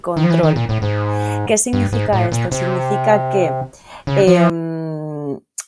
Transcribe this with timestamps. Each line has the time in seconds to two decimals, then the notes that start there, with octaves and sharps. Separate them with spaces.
0.17 D#3
0.24 F3
0.30 E3
0.43 D#3
0.56 A#2
0.69 A2
0.82 G#2
1.73 G2
1.92 G#2
2.12 A2
2.32 A#2
2.52 C3
4.07 C#3
4.27 F3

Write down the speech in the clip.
control. ¿Qué significa esto? Significa que em,